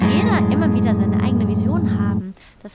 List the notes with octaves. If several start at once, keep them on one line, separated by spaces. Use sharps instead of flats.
F#2 A2 G#3